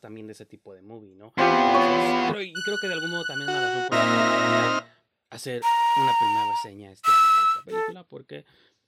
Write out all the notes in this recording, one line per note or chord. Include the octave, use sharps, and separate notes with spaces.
E2 B3 C4 F4 G4
C#5
F#6
F#4
A#2 C4 D#4 E5 F6 A#6
A#5
E6
A4